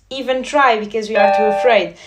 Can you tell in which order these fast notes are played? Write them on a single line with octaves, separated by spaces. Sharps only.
D5 G5 A5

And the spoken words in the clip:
even try because we are too afraid.